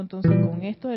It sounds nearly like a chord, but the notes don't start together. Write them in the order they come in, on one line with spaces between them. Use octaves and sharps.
E3 A#2 G3